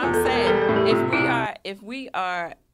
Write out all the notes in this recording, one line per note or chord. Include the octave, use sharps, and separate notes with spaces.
E2 F4
A4
E1 A#4
A#4
G3 A4
A4
A2
G4
C3 F4
C2 E4